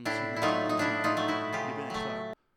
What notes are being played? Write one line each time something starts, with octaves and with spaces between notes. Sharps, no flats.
A2 D4 E4
E4
F#3 A3 D#4 F4
D#4
A2 D4 E4
D#4 F4
F#3 A3
E4 F#4
C#3 F4 G4
F#3 A3